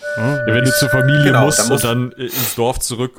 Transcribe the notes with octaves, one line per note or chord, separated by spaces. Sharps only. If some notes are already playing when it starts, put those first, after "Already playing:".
D5 F#6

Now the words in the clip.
Ja, ja wenn du zur Familie genau, musst dann musst und dann ins Dorf zurück